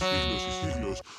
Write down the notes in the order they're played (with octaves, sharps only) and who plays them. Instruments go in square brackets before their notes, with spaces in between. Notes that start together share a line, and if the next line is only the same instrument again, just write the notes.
[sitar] F#3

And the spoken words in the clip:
siglos y siglos,